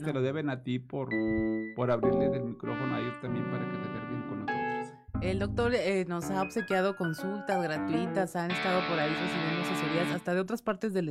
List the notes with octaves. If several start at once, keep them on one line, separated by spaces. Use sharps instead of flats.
A2 B6
F1 G4 C#5
D2 D4
C3 D#3 F#3 B3 D4
E1
B2 G#4 A4
D#1 G#2 G#3 C4
D2
D#7
G#6
F6
F#6
C#4
G5
G2
A#3
E3
D3 A3